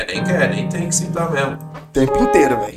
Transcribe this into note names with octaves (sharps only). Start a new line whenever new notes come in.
D#1 A1 B2 E3 F#3 G6
D#4 G#4 C#5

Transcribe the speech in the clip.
É, nem quer, nem tem que sentar mesmo. O tempo inteiro, velho.